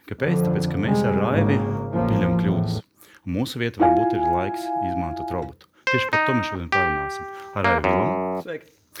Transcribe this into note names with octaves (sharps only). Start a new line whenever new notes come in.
F2 D3 F3
C3 G3 G#3
G#1 G#2 C#3 A#3
A1 F3 A#3
E2 A2
E4 F4 F5 G#5
C5
D#4
G4
A#3
F#2